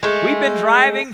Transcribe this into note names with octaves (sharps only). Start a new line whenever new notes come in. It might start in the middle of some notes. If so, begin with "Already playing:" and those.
G#3 A3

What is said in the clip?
we've been driving